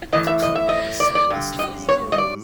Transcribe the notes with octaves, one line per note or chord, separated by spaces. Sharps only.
A2 E3 D#5
E5
D#5
E5
D#5
D5
D5
G2 D3
D#5
C#5
D#5
D5